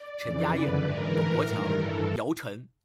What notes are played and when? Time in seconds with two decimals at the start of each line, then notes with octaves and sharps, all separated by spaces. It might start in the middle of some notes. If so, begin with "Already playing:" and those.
Already playing: D5
0.22 F2 C#3 E3
0.52 F#2 D3 B4
0.82 G#2 E3 A#4
1.12 A2 E3
1.43 G2 D#3 A#4
1.72 G2 E3 A4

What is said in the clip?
陈嘉映、董国强、姚晨、